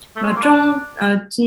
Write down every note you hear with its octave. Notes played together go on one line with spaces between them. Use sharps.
A3
C#4
C4
A#3
D4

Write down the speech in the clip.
và trong uh,